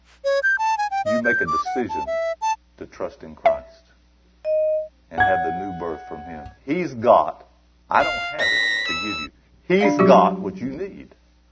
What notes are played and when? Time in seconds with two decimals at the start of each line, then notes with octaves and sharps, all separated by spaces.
0.24 C#5
0.43 G6
0.58 A5
0.78 G#5
0.91 G5
1.05 D#5
1.24 G6
1.47 D6
1.65 F#5
1.89 A5
2.07 E5
2.41 A5
3.46 E5
4.45 D#5
5.18 F#5 G#6
8.00 F5
8.39 A#6 B6
8.88 E6
9.81 D4 D5 F5
9.99 F#3 G3 F#4 G4